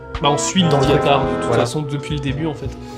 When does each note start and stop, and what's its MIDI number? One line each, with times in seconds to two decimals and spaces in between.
0.22 0.49 58
0.22 0.49 64
0.60 1.63 40
0.60 1.63 56
0.60 1.63 60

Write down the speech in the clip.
Bah on suit Dans le Lydiatar de toute Voilà. façon depuis le début en fait.